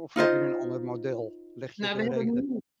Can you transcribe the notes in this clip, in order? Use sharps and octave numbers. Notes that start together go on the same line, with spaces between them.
D#4 F4 C5 D#5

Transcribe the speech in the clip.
Of heb je een ander model? Leg je nou, we hebben nu,